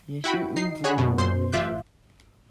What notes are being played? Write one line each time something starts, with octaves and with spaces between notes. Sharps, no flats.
E4 F#4 G5 B5
D#4 C7
D3 F#4 G#4 C#5 B5 F#6
F#2 B2
F#2 C5 C6
A1 F4 E5 D6 F#6 G6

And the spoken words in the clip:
Ja, hier irgendwo wohne ich.